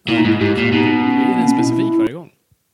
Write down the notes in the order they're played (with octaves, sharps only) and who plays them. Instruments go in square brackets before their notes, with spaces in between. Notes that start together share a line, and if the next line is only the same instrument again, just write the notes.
[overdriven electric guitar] A#2 [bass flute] E4
[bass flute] D#4
[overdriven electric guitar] G#2 [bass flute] E4
[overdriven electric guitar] G#2 [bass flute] G4
[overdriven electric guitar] A#2
[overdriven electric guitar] B2 [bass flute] D#4
[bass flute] C#4
B3
A#3
B3
C#4
E4